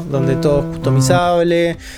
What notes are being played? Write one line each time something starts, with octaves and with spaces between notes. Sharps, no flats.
E3
C3